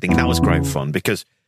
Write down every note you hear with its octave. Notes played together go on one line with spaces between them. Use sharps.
E2
E2
C#3